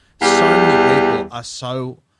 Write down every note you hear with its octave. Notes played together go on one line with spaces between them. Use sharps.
E2 G3